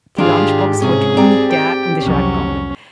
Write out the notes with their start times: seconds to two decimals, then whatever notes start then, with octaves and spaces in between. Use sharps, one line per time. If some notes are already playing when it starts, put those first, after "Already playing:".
0.18 G#2 D#3 D4 F4 G4 G#4
0.82 C3 C#4 G#4
1.17 C4 G4 D5 A#5
1.52 G5
2.02 C2 F2 F#3 C#4